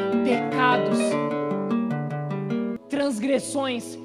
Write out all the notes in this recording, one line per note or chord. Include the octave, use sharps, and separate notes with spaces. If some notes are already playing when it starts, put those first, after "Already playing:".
Already playing: G3 G5
A#3
D3 F5
D3
G3 D#5
A#3
D#5
D3 D5
D3
G3
A#3
D3
D3
G3
A#3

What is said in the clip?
pecados, transgressões.